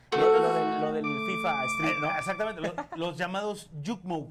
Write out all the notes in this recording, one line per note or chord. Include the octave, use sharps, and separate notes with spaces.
A3 F#4
D6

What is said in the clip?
Lo, Entonces- lo del, lo del FIFA Street, ¿no? Exactamente, lo- los, llamados juke moves.